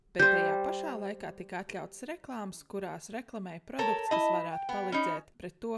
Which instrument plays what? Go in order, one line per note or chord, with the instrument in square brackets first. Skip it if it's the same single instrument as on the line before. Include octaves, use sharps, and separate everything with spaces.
[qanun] G3 C5 [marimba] G6
[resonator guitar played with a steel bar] A4 A#4 C#5 [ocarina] A5
[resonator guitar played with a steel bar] E4 D#5
[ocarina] G5
[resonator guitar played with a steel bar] B3
[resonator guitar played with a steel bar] C#4 D#4 [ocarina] B5